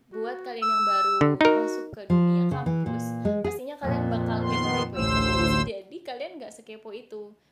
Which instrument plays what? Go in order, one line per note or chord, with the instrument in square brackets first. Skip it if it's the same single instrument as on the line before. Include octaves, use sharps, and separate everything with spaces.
[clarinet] F#4
E6
[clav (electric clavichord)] D3
[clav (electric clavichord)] D#4 A#4 [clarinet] F#4
[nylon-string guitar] F3
C#3
E3
A#2
G#3
G#4
[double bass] F2 A#2
[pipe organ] D#3 B3 C6
[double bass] A1 [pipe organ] D2 C5 E6